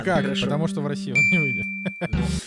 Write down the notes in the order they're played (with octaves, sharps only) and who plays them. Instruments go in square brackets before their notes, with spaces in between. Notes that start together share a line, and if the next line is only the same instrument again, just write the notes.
[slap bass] G3
[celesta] D7
[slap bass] D2 F3 G3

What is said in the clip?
Никак, хорошо. потому что в России он не выйдет. Ну,